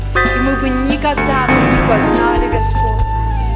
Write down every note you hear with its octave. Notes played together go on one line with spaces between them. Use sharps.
F#4 C5 D#6 G6 A6 B6
D2 C#7
G#1 D2 F3 C4 C#7
D#4 F4 G#4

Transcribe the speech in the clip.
и мы бы никогда бы не познали, Господь,